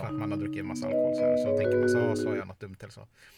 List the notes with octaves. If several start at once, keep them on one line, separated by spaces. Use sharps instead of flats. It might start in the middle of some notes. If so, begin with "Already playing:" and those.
Already playing: C#3
D#4
D#4
B3
C#5
D#4 B4 D#5
B3 B4 D#5
G#2 G#4 C#5
C#5
F#4 B4
B3
F#4
D#4 G#4
F#4